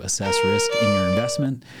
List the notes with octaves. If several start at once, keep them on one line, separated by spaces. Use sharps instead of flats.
A#4
D5